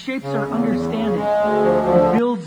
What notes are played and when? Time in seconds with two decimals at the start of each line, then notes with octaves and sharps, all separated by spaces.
0.22 C#3
0.46 E2
0.70 E2
0.93 C#3
1.17 G#3
1.40 D2
1.64 F3
1.87 D3